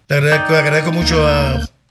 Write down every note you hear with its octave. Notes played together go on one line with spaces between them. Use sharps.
D#4 D5 G5
D2 A#3 G6